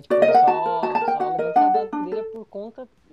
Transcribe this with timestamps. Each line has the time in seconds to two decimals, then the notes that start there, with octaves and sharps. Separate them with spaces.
0.10 F#4 D5
0.22 D#5
0.28 A#4
0.34 F#5
0.47 F#4 A5
0.66 A#4
0.83 F#4 A5
0.95 A5
1.01 A#4
1.08 G5
1.20 F#4 F#5
1.38 A#4 D#5
1.56 D4 F#5
1.74 A4
1.93 D4
2.12 A4